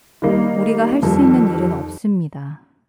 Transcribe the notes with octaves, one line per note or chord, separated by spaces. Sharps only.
D#3 G3 A#3 D#4
F2 D#3 G3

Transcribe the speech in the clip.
우리가 할 수 있는 일은 없습니다.